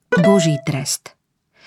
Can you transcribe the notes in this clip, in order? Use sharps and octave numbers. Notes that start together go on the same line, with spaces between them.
B4
D5
E5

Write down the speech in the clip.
Boží trest.